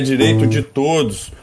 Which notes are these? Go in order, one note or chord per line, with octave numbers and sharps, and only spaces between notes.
A2